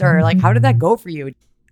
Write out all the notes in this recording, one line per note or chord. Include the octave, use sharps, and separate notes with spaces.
C#3
F3
A2
F#3
A#2